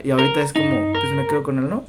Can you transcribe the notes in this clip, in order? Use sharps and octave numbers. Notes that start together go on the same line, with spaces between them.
A#4
D#4
A#4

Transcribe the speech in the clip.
Y ahorita es como, pues me quedo con él, ¿no?